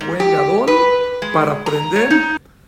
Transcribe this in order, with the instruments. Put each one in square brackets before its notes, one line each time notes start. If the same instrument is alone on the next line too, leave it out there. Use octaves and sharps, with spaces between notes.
[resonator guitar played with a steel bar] G#2
G4
B4
G#3
A#5
C#5
D#4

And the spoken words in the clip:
Cohen Gadol para prender